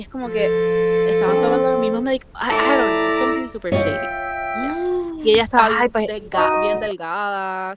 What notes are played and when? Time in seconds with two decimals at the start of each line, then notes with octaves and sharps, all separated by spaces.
0.24 F3 A4
1.28 C4
2.51 E4 A4 D5 E5 A#5
3.72 F4 C#5 D#5 E5 G5
6.33 D#4 F#4 D#5